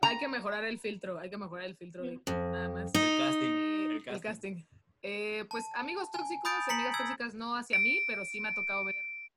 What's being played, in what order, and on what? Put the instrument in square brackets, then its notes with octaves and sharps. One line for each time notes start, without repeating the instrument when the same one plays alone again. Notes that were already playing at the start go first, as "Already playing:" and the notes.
[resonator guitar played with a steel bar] A#5
[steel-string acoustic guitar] F2
D#4
[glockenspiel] A5
G#5
B5 D#6 G6 A6 D7
A#5 B6 C#7 F#7
E6 G#6
[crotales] D7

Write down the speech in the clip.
Hay, que mejorar el filtro, hay que mejorar el filtro de nada más. El casting. Eh, el casting. Eh, pues amigos tóxicos y amigas tóxicas no hacia mí, pero sí me ha tocado ver